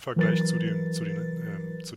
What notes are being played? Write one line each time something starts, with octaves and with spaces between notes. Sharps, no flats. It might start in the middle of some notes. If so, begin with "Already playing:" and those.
E3 F#3 A#4 B4 A6